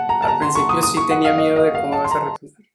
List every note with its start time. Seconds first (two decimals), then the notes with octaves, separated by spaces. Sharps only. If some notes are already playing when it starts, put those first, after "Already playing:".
Already playing: F#5 A5
0.09 A#5
0.22 A5
0.28 A#5
0.42 C6
0.55 C#6
0.69 D#6
0.83 D#6
0.97 C#6
1.11 F#5
1.25 F5
1.38 D#5
1.56 D#5
1.75 F5
1.92 A5
2.04 C6
2.11 A#5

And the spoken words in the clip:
Al principio sí tenía miedo de cómo ibas a reaccionar.